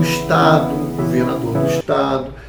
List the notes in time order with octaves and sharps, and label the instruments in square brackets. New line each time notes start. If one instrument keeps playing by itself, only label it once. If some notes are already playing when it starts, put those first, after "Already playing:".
Already playing: [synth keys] C#3 E3 B3 E4
C#3 E3 B3 E4
C#3 E3 B3 E4
C#3 E3 B3 E4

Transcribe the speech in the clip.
Estado, governador do Estado,